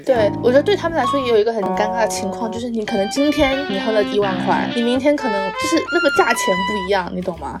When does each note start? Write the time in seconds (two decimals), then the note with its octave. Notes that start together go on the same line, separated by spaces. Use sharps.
0.16 A1 D4 A#5
1.04 C#6 D#6
1.62 F#3
2.88 G5
3.17 D5
3.52 F#4
3.70 C4
4.22 C2
4.71 D4
5.20 A4
5.56 C5
5.88 F6
6.36 B5